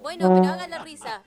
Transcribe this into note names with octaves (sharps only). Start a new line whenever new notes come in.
F#3